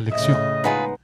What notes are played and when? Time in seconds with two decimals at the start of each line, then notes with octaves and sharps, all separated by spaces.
0.12 A2 C#3 D#5 E5
0.64 G#3 B3 D#4 F4 G#4 B4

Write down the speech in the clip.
lección,